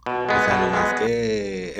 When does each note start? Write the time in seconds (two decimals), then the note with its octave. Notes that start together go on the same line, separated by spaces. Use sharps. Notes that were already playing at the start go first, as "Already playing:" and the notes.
0.06 B2
0.29 G#3 B3
0.51 B2
0.73 G#3 B3